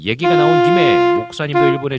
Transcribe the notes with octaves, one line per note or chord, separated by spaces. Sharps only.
F4
F4